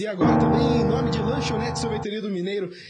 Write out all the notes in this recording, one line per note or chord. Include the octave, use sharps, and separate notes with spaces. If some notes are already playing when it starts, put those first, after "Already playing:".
F1 D#2 D#3